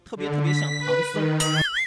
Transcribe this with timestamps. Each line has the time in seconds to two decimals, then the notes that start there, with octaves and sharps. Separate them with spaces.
0.16 D3
0.45 B6
0.80 B4
1.13 D#3